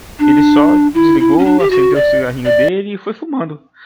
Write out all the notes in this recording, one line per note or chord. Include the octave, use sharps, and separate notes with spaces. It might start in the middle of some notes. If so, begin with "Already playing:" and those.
D4
E4
E4
C#4
D4
G4
F#4
D5
D5